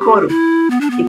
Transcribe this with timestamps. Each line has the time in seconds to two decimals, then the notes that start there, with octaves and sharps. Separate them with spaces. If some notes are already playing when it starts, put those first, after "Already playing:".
Already playing: G4
0.28 E4
0.70 B3
0.81 D4
0.91 B3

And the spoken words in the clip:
coro. Y